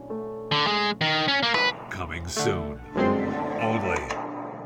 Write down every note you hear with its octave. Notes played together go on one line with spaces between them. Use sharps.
D3
G#3
D#3
C#4
A#3
B4
D3 A3
G1 F#2 G#3 C4 C6